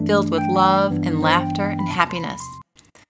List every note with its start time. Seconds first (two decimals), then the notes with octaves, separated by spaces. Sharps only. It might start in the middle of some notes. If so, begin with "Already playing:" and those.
Already playing: G2 E3 A3 D4
0.38 G5
0.88 G1 G2 E3 B3 D4
1.22 C5
1.40 G5
1.79 B5
1.90 E2 C3 F3 A5
2.10 C6
2.16 B5
2.40 C6